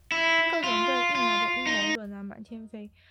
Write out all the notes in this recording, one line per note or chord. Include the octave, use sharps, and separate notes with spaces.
E4
F4
F4
D#4